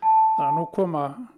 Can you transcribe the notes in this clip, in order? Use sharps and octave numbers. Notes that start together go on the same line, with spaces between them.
A5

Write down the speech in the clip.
Þannig að nú koma